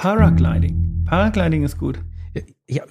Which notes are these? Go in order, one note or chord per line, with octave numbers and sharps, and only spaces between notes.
E1 F2 E3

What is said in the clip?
Paragliding. Paragliding ist gut. ja,